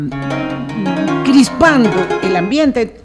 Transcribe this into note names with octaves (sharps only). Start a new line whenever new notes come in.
C#3
C#4
F#2 C4 D#4
C#3
D#3
F#2 C#4
D#4
D#3 C#4 F4
F#2
F2
D#3
D#3 F4 G#4
F#4
F4 G#4
F2
F4 G#4
F2 F4 G#4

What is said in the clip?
crispando el ambiente.